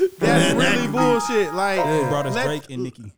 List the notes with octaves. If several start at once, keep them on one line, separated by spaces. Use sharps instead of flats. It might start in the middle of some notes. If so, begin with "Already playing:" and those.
E3 G3 C#4
G#5 A#5 D#6 F6
C5 D5 E5 F5 A#5 B5